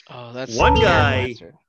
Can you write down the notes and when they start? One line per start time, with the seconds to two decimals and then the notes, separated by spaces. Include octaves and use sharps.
0.60 D2 A#2 B4 A5 A#5
0.75 F2 A#2 A4 F7 G7
0.92 G2 B3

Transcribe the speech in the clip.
Oh, that's one guy. Answer.